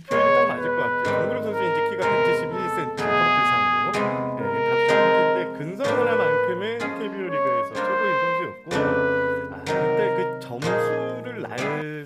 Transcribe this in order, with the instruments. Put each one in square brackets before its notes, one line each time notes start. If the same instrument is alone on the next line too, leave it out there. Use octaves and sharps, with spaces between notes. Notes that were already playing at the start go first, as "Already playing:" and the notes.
[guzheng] E2 B2 G#3 [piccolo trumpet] C#5
[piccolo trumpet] B4
[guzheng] G#2 D#3 G3 C4
[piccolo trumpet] A#4
[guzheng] E2 C3 E3 G#3 [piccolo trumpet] A#4
[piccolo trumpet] A4
[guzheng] E2 B2 F#3 A3 [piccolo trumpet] G#4
[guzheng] C3 E3 G#3 B3
[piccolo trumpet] A#4
[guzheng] F3 G#3 C4 D#4 G#4
[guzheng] A2 F3 A#3 D4 G4 [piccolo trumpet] B4
[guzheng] F3 G#3 C#4 F4 G#4
[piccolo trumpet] C#5
[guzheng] G3 A#3 D4 F4 A#4 [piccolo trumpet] C5
[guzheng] F2 C#3 F#3 A3 D4 [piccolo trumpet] B4
[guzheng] C3 D#3 F#3 [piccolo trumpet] A#4
[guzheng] A#2 F3 A#3 D#4 [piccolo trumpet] G#4
[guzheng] G3 B3 E4 G#4